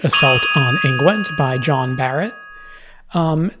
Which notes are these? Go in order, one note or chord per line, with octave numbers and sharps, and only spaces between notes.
C#6 D#6 G#6 D#7 F7 F#7